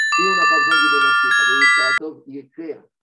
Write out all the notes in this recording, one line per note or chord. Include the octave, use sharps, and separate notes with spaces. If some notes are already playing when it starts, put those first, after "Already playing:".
Already playing: A6
D6
D6
F6
F6
G#6
B6